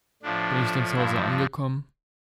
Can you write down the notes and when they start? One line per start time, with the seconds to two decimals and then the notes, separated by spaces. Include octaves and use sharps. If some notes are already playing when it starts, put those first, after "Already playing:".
0.22 A2 F3 D4
0.94 G2 F3 E4